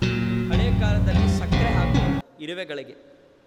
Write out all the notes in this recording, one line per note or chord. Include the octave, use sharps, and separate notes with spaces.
A#2 F#3
A1 F#2
E2 G2 F#3 G3
D#1 A#1 B2
F#1 C2 C#4